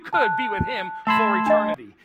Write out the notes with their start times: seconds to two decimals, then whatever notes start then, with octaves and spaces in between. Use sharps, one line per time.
0.13 A5 F#6
1.07 A3 A5 B5 C6 E6 G#6 C7 E7
1.46 D4 D#5